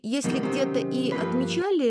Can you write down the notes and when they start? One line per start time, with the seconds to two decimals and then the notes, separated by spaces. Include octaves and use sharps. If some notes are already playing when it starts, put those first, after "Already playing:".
0.24 F2 B2 D#3 G3 A#3 D#4
0.43 C3 D#3 F#3 C4 C#4
1.12 G2 F3 G3 A#3 B4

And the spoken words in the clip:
если где-то и отмечали